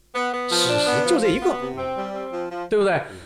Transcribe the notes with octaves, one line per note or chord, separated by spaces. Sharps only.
B3
B3
F3
D4
B3
F3
F4
B3
C3
C4
G3
C4
F3
F3